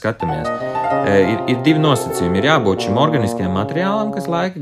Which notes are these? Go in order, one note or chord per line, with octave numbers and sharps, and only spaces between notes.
A5
A#2 F#5
D#5
C3 D#5
A5
F5
C#3 D#5
C3 F4
F4
A4
A4
A4
F#4
F4
F#4
A#2 F#4
C#3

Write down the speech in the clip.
skatāmies, ir, ir divi nosacījumi. Ir jābūt šim organiskiem materiālam, kas laika